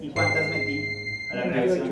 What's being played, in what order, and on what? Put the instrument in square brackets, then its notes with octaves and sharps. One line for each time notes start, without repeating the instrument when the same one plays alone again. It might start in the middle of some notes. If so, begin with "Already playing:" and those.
[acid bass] G#2 [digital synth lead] C7